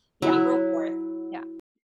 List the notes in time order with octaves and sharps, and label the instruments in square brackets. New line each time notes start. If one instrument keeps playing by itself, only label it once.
[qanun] F#3 E4